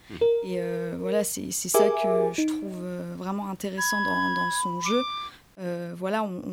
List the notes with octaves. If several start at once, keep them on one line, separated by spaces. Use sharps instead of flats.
A#4
G4 G#4 A#4 E5 G#5 D6
D#4
B5 G#6
D6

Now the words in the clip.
Mhm. Et voilà, c'est ça que je trouve vraiment intéressant dans, dans son jeu. Euh, voilà,